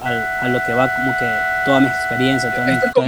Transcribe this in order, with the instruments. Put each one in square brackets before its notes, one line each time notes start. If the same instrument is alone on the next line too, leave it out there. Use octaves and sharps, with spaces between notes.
[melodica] E5 F#5